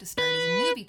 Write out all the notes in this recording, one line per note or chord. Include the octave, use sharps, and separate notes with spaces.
B4